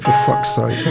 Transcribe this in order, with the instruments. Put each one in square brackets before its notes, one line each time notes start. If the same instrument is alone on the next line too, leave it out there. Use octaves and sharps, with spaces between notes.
[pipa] G#3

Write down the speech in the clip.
for fuck's sake?